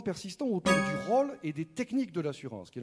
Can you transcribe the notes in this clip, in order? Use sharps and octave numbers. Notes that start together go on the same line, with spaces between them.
G#1 G3 C#5 D#6 G#6 C#7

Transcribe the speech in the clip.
persistants autour du rôle et des techniques de l'assurance, qui est